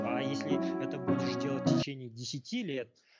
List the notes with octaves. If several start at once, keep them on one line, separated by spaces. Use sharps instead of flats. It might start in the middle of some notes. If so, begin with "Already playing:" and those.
Already playing: A2 G#3 C#4
F#3 C#4 E4
B2 F#3 C#4
C#3 E3 B3 D#4